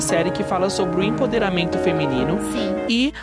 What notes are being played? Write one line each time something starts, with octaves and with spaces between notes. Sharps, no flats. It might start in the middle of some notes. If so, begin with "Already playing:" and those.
Already playing: D#2 C#3 A#3 D#4
G#4 C#5
A#4 D#5
C#4 F#4
D#4 G#4
D#2 D#3 G#3
D#4
C#4 F#4
D#4
C#4 F#4
D#4 G#4
F#4 A#4
D#2 D#3 G#3 D#4
D#4
C#4 F#4